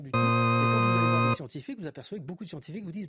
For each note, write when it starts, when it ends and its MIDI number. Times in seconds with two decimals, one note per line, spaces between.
0.14 1.33 46
0.14 1.33 72
0.14 1.33 87